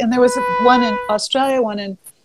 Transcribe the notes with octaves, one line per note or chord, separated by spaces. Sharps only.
B4